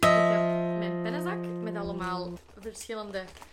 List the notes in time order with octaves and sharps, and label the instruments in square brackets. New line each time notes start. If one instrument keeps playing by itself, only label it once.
[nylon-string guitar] F3 [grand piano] D#5 [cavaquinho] E5